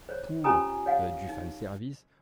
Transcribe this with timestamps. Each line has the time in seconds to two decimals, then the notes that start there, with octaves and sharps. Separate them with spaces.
0.09 C5 C#5
0.44 C#4 F4 G4 G#5 A#5 D#6
0.86 C#5 F5 F#5
1.29 D#4